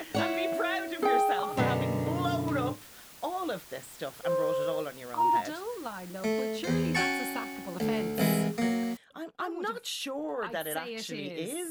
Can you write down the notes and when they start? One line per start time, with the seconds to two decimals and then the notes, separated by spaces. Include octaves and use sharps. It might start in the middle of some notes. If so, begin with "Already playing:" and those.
0.14 E4 C#5 F#5
1.02 G#4 G5
1.57 F#2 B2 D3
4.24 C5
5.17 A#5
6.24 A3
6.64 E2 C5
6.95 C#4 F#4 F#5 G5 A5 C#6
7.80 D2
8.18 C2 E3 G#3
8.58 F#3 A#3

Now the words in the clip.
and be proud of yourself for having blown up all of this stuff and brought it all on your own On the head. dole line, though, but surely that's a sackable offence. I, I'm, I'm not sure I'd that it actually is.